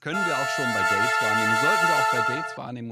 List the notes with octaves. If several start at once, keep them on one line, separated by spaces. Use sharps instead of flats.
A4 E5 F5